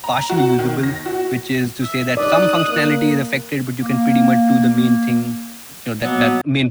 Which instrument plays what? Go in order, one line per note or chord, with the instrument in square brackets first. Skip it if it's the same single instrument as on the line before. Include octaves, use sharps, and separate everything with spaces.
[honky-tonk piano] A#5
F#4
D#3
A#6
F#4
[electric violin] E5
[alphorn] D#4 [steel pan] D5 [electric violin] D#6 F#6
[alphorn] A#3
[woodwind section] A#3
B2 F#3 A#3 B3